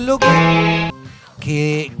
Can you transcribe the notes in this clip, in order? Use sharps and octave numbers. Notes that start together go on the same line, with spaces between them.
E3 G#3 G#4 C5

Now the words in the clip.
loco que,